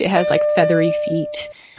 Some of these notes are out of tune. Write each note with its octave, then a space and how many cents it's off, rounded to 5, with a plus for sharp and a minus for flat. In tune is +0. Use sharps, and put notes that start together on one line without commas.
D5 +30
D5 +30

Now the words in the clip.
It has like feathery feet,